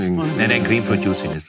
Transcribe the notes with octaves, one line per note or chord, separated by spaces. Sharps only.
G3 D4 F4 C5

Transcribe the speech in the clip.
Nein, nein, Green Producing ist das.